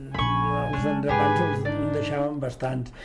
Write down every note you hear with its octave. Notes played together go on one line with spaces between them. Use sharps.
A#1 F3 G#5 B5 C#6
F#3 G#3 C#4 D4
G#2 D3 G4 G#4 B4 G#5
D4 D#4 D5